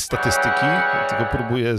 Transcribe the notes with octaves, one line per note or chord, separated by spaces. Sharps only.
C#3 E3 F#3 G3 C#5 F#5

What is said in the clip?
statystyki, tylko próbuję